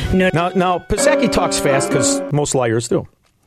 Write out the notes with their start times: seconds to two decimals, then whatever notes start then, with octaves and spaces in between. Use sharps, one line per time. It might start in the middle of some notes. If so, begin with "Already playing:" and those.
0.05 F#4
0.98 G3 C#4 D#4 C#5
1.69 E4 F4 G#4
1.91 C#4
2.07 F#3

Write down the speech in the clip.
No- now, now, Psaki talks fast because most liars do.